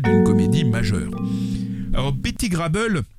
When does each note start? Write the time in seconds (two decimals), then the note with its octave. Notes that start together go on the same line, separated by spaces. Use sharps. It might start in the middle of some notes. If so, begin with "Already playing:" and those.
0.04 F#3 A#3 F#4 A4
1.13 A#2 G3 C4